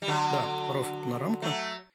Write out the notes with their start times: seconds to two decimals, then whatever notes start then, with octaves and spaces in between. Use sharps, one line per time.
0.02 G3
0.08 D3 F#3
1.42 F#3 A3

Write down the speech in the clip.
Да, хорошая панорамка.